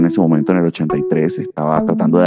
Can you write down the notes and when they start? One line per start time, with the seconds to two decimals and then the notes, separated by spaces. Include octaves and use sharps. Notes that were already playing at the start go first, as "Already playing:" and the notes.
Already playing: E4
0.90 F#4
1.76 A3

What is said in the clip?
en ese momento, en el 83, estaba tratando de